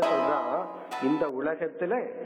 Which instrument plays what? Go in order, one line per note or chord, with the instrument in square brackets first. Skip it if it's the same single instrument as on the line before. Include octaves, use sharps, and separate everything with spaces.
[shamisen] E4 [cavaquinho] C5 D#5 G#5 B5
[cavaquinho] F#4 B4 E5 A5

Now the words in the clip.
சொல்றான்? இந்த உலகத்துல